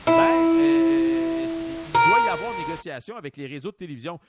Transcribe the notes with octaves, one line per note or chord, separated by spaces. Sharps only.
E4
A#4